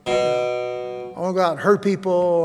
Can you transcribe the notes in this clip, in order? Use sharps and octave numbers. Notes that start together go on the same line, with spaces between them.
B2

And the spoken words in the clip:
You know, I want to go out and hurt people.